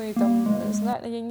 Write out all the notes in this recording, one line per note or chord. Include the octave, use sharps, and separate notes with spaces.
A#3
G#3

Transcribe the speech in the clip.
и там знали,